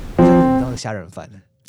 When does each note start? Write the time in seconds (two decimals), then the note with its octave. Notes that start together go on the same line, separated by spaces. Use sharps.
0.18 F3 C4